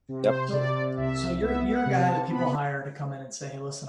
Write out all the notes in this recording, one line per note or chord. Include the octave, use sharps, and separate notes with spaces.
C3
C5
C3 D5
C2 E5
B3 E5
F#5
C3
A5
B3 B5